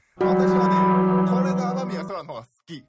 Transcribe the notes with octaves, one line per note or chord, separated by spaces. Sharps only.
E3 F#3 G3 F#4